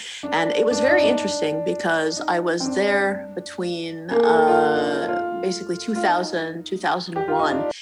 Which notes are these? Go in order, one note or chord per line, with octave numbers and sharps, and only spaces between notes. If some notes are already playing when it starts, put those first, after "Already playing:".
D4
D4
D#4
D4
D#4
C4
D4
A#3
A4
A4
F4
D#4
F4
F4
F4
D#4
G4
F4
D#4
D4